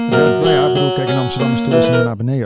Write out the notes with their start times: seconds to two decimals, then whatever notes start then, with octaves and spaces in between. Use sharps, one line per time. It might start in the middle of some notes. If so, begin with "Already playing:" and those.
Already playing: A#3
0.12 F#2 A#4
0.45 F#3
0.75 F#3
1.07 C#4
1.40 A#3
1.71 E3
1.84 B4
1.93 A#4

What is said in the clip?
Ja, nou ja, ik bedoel, kijk, in Amsterdam is toerisme naar beneden.